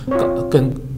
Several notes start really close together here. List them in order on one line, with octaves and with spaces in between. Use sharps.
C4 C#5 F4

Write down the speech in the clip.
更更